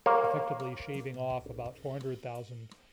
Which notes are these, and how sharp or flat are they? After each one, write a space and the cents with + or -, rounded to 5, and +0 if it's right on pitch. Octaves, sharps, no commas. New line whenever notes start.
A#3 +0 C#5 -40